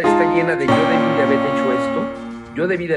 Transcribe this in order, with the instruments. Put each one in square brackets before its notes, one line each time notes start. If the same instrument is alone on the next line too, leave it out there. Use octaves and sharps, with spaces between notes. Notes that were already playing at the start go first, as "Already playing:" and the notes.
[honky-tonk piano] G#3 G#4 [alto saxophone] D#4 [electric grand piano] F4 A5
[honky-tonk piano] A#2 D5 G5 [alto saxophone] C#4